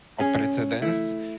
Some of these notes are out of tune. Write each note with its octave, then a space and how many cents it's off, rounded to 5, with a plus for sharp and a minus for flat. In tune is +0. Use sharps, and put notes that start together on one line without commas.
C#4 +0 G#4 +0
A3 +0 E4 +0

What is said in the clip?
o precedens,